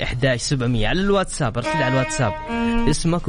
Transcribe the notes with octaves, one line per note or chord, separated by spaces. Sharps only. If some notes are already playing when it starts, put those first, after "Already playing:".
D#4
A#3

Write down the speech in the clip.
إحداش سبعمية على الواتساب أرسل على الواتساب اسمك